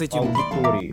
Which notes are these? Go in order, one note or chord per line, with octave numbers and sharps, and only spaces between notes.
A#3 D4 E4
D#2 D5 B5 C6
E2 A4 F5
E5 A#5 D6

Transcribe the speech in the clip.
этим аудиторией.